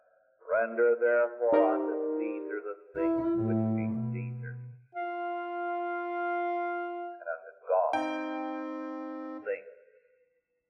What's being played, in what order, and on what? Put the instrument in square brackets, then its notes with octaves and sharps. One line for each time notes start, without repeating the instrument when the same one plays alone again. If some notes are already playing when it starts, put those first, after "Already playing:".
[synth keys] D#4 G4 A#4 C5 D5
[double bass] E4
A2 A3
B2
[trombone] F4 [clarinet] F5
[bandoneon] C4 [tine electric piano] D#4 [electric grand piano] G5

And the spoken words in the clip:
Render therefore unto Caesar the things which be Caesar's, and unto God things